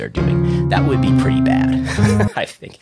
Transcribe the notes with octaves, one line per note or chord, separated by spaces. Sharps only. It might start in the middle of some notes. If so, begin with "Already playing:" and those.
D#2 C#3 F3
C#3 C#4
C3 C4
C3 C4
C3 C4
G#2 G#3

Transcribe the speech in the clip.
are doing. That would be pretty bad, I think.